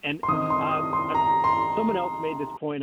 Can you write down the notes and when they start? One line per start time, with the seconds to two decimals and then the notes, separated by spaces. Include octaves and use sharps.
0.23 C6
0.28 D#3 C4 D#4 D#6
0.50 C6
0.71 D#6
0.93 C6
1.15 A#5
1.44 C6